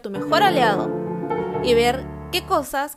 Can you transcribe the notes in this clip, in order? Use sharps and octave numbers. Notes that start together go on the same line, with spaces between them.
D3 B4
A3
C5
F3
A3 B4
F3
F3
F3
F3
A4
F#3 A#4
D2 A4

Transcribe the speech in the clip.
tu mejor aliado y ver qué cosas